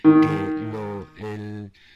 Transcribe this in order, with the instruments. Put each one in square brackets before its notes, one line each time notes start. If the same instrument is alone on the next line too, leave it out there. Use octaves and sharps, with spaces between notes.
[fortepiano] D#3